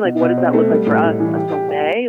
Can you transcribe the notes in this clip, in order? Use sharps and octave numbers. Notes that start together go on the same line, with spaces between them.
B2
B2
C4
A3
G3
A2
A2
E3
G4
G4
G4